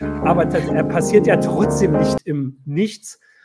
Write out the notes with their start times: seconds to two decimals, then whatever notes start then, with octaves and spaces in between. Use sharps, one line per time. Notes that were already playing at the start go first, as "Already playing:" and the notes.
Already playing: D2 G#3
0.22 D3 F3 G#3 C4
0.69 D2 G#3 C4
1.00 G3 A#3
1.15 D3 F3
1.32 G#3 C4
1.62 D2 A#3 D4
1.94 G#3 C4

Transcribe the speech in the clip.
Aber er passiert ja trotzdem nicht im Nichts.